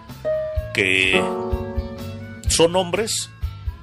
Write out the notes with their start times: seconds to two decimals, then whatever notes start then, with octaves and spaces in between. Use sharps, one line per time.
0.25 D#5
1.13 F#3 A3 A#3